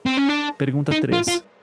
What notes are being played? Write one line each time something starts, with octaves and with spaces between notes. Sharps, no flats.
C4
C#4
D4
D#4
F4
F4